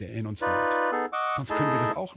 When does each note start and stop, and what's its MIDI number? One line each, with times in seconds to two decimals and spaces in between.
0.41 0.91 63
0.41 0.91 65
0.41 0.91 71
0.41 0.91 74
0.92 1.06 59
0.92 1.06 63
0.92 1.06 68
0.92 1.06 69
1.13 1.37 75
1.13 1.37 78
1.13 1.37 85
1.13 1.37 86
1.13 1.37 88
1.50 1.92 57
1.50 1.92 63
1.50 1.92 64
1.50 1.92 68
1.50 1.92 75
1.50 1.92 81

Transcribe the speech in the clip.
der in uns wohnt. Sonst können wir das auch